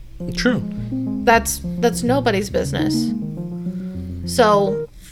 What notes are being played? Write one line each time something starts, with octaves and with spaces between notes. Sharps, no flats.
F3
F3
G#3
G#3
A#2
C4
G#3
C2
C#2
C#2
F3
F3
C2
A#2
C2
C2
D#2
C#3
D#4
A#3
G#3
D#3
F3
F3
F#3
F#3
F2
F2
F3
F3
D#3
A#4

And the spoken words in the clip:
True. that's that's nobody's business. So